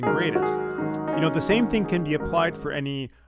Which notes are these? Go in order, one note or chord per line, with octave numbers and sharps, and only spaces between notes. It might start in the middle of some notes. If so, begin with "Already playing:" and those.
G#4
G#2 D#3 F#3 A#4
F#4
G#4
G#2 D#3 F#3 D#4
D#4
C#4
G#2 D#3 F#3 D#4
G#4
G#2 D#3 F#3 A#4